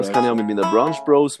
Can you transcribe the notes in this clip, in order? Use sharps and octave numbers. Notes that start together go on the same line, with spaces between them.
C#3 G#4
C#3
A3 E4
C#3